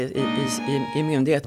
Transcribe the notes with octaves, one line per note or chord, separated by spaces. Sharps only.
G#3 A#3 D4 D#4 D#5
A#4 G#5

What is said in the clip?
i, i, i, myndighet.